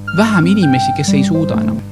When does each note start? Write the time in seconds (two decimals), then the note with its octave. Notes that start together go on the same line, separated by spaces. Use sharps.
0.07 F6
0.43 C4
0.63 G5
1.08 G3
1.34 C5
1.55 A3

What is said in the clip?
vähem inimesi, kes ei suuda enam.